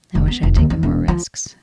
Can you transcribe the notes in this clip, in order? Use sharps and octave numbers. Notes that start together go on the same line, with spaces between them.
F1
B3
F1
D#2
F2
E1
F3